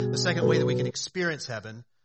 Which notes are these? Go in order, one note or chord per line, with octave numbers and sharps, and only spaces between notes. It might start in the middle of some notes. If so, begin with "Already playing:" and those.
Already playing: B2 G3 G#4
B2 F#3 A4 B4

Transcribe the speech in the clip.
The second way that we can experience heaven,